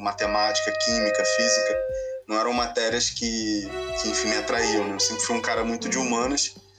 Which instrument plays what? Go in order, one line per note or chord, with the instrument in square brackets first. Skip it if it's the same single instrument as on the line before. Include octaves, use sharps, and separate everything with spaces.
[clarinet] D#5
[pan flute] C5
[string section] F#4 E5
G4 G#4 A5
B4
F#3 A3 A#3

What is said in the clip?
matemática, química, física, não eram matérias que, que enfim, me atraíam, né? Eu sempre fui um cara muito de humanas,